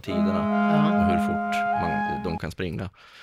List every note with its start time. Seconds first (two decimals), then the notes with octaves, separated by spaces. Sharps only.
0.08 G#3 E5
0.50 F5
0.91 F5
1.33 G#3
1.74 G#5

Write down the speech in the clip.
tiderna ja. och hur fort man, de kan springa.